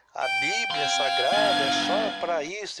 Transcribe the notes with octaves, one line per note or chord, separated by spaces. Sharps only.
G5
F5 G5 C6 G#6
B3 D4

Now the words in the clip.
a Bíblia Sagrada é só para isso